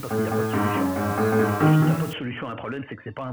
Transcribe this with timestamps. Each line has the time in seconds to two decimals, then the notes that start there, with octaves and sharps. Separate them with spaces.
0.10 A2
0.31 A2
0.53 G#2
0.75 F#2
0.96 G#2
1.18 A2
1.32 A2
1.39 G#2
1.60 D#3
1.82 E3